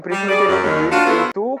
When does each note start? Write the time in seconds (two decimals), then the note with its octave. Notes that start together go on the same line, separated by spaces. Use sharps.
0.11 G3
0.29 G3 G#4 D5
0.49 F#2
0.64 D#2 D#3 C#4
0.92 D4 F4 F#4
1.06 E2 B3 E4 A4 C5 C#5